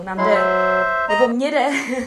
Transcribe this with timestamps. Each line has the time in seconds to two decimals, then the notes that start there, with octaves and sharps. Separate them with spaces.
0.18 F#3 G#3 E4 C6
0.35 C5 E5
1.09 D#5 A#5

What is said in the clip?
Nám jde nebo mě jde,